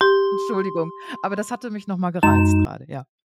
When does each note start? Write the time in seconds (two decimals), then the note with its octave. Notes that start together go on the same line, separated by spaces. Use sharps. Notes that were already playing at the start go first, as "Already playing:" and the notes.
0.01 G4 C6
2.23 F#2 G#3 D#4 E7